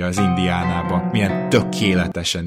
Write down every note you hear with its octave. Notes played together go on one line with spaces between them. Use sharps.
C3 C4 F#5 G5 D#6
B1 A5 C6 G6 B6
F3 F#3
F#1 D#4 F#4 E5 A6
D4